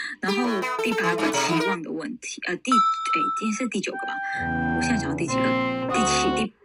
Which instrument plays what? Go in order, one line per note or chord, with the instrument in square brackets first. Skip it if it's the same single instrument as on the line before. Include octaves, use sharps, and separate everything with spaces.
[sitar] G4
A2
B3
A4
A4
E3
G2
B2
D#3
A#4
[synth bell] E6
[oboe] G5
[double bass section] E2 C#3
[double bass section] A#1 [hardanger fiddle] C4 [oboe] C6
[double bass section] D2 C4 [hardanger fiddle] F#4 [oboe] D#6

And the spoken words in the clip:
然后第八个期望的问题，呃，第哎，今天是第九个吧？我现在想到第几个？第七第。